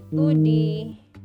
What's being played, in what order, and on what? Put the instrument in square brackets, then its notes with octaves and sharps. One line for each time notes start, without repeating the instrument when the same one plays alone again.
[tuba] D#3